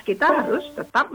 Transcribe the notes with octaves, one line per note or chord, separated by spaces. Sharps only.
D4